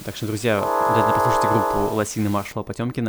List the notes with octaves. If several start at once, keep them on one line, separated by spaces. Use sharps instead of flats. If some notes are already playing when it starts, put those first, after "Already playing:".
D4 E4 G#4 A#4 C5